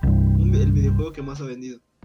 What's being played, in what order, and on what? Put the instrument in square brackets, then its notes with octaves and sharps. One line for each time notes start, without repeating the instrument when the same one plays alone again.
[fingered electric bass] C2 G2